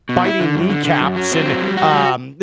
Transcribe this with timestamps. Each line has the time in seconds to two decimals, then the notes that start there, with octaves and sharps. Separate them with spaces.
0.09 B2
0.24 E4
0.40 D3
0.55 F#2
0.70 D3
0.85 D3
1.00 F#2
1.16 F#3
1.32 C4
1.46 F#3
1.62 G3
1.77 F#4
1.92 G3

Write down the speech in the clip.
biting kneecaps and um,